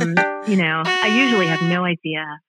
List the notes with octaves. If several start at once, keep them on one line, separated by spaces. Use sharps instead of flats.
D4 G4
F#4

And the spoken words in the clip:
um, you know, I usually have no idea.